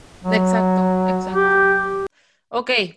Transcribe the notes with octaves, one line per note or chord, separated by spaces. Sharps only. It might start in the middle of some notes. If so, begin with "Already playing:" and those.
F#3
G4